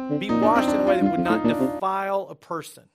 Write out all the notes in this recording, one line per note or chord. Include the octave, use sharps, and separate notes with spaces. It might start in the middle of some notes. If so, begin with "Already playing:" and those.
Already playing: C4
D3
A#2 D#4
D4
C4
D4
F4
G2
F4
F2
A2 D#4
A#2 D4
C3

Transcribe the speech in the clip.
be washed in a way that would not defile a person.